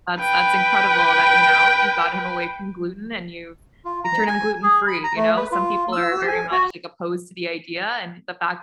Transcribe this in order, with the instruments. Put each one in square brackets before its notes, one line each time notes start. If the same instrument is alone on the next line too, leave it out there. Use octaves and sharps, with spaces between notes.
[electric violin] B4 G5
[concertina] F4
A#5
G#5
G#4
B5
A#5
A3
B4
F4
E6
G#5
F#4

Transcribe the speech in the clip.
That's that's incredible that you know you've got him away from gluten and you've you've yeah. turned him gluten free. You know, some people are very much like opposed to the idea, and the fact